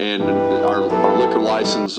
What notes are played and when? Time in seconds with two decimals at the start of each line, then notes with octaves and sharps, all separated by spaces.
0.20 G2 E3 G3 D#4 G4 B4
0.89 F#3 B3 E4 G4 A4 B4
1.61 G3 D#4 A4